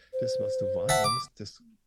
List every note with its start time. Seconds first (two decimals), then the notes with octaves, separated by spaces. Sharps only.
0.13 C5
0.89 E5 F#5 A5
1.04 D6